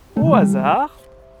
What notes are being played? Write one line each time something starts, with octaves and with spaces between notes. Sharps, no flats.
A3
C3
E3
A3
G3